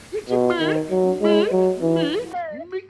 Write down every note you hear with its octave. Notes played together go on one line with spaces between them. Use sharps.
B2
D#3
F#3
G#3
F#3
E3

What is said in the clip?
ngithi mi mi mi